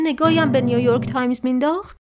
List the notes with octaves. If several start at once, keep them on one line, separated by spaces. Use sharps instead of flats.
A2 C3 G3 A#3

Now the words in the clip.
نگاهی هم به نیویورک تایمز مینداخت